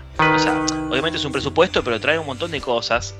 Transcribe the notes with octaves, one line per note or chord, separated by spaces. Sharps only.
D#3 B4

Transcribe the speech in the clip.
O sea, obviamente es un presupuesto, pero trae un montón de cosas.